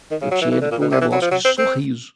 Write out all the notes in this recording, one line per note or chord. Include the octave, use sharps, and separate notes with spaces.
D#3
C#3
F#3
E3
E3
D3
A#2
B2
C3
E3
F#3
F3
F#3
C4
C4